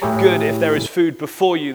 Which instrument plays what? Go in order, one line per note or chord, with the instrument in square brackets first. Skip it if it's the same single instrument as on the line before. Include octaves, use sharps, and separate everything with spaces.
[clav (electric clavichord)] A2 E4 G4 G#4 C#5 A#5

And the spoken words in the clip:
good if there is food before you.